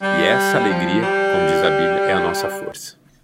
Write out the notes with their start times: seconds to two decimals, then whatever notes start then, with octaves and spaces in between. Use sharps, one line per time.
0.03 G3
0.69 F3
1.02 G3